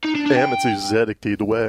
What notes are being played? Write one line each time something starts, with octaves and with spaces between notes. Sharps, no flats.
D#4
D4
D4
G5